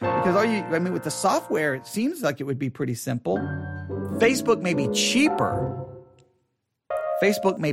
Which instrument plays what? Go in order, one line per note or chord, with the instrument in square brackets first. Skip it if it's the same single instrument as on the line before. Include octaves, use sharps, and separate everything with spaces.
[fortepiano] A#2 F3 C5 A5 C#6
[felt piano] F#2 D3 G6
G2 G3
D#3 E3 A3 C#4
G#3 A#3 D4 F4 B4 C#5
F#4 G4 F5 F#5 A5 E6
C#2 C3 F#4 C5
[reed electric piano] C#5 D#5 F5